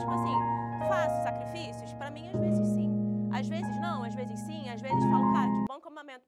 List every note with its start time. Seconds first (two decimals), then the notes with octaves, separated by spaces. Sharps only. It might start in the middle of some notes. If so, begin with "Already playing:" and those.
Already playing: A#2 A#3 F5 G#5 A#5
0.08 C6
0.24 C6
0.33 A#5
0.40 G#5
0.56 A#5
0.72 G#5
0.81 D#5
0.88 F5
1.04 F5
2.34 A#2 G#3 D#5
3.62 G#5
4.90 C3 F3 G#3 A#5
5.01 G#5
5.11 A#5
5.23 C6